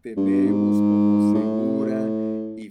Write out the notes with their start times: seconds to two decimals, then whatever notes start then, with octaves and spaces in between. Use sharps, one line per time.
0.17 G2
0.46 G#2
1.35 A2